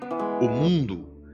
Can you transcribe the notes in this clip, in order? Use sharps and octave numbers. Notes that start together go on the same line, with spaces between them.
B3
E3
G#3